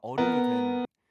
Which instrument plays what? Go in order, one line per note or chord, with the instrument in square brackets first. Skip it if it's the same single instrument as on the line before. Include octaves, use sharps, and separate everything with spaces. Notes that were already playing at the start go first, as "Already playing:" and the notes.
[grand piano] B3 A#4